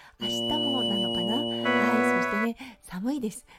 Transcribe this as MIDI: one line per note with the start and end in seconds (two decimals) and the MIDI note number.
0.22 2.39 46
0.22 1.78 102
1.65 2.28 59
1.65 2.44 71
1.65 2.44 73
1.65 2.44 76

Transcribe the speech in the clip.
明日もなのかな？はい、そしてね、寒いです。